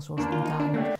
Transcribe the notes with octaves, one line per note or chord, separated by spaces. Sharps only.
D#2 D#3 A#3 D4
F4
D#4
D4
D3 A3 A#3 D4 G4